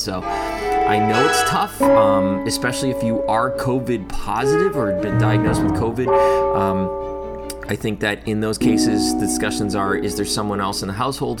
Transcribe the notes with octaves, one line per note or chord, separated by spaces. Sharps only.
E4 G4 A4 F5 A5
G#4 F#5
A#3 G4 B4 E6 F#6 G#6
C#4 B5
G#4
D5
D#4
A#2
F#1 G#2 E3
F#2
G4 C#5 A5 D6
B3 D#4 F#4
G#4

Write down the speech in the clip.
So, I know it's tough, um, especially if you are COVID positive or been diagnosed with COVID. Um, I think that in those cases, discussions are: is there someone else in the household